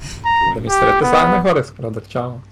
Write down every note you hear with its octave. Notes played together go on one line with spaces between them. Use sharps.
A#5
G4
B3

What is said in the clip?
Los de Mr. Ed estaban mejores que los del Chavo.